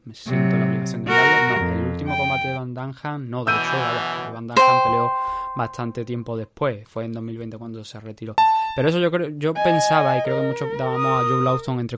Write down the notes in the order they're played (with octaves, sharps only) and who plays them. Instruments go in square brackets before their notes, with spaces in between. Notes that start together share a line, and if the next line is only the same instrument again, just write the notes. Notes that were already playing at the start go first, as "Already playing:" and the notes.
[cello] C3 F#3
F#4 A#4
F2
G5
[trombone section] F#2 B2 E3 [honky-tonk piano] E6 G6 D#7
[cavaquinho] C5 G5
[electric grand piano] A5
[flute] D#5 [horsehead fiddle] G#5
[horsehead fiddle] A#4
[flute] D#6